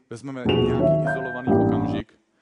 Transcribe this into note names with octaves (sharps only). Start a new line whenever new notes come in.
D#1 B1 F3 F#4 G#4 F7
D#3 F#3 C#5 E5
F5 G6
A1 G2 A#3 G4